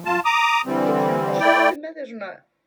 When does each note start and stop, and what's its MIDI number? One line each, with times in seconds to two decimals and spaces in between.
0.06 0.20 65
0.06 0.20 81
0.25 0.61 82
0.25 0.61 86
0.25 0.61 87
0.66 1.39 50
0.66 1.39 52
0.66 1.39 55
0.66 1.39 60
1.40 1.69 57
1.40 1.69 64
1.40 1.69 74
1.40 1.69 79